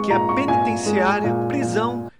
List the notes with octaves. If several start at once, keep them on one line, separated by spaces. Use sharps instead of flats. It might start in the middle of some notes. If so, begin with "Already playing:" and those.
Already playing: G#3 C#6
A#2 A#5
C#6
A#2 G#5
G#3
A#2
A#2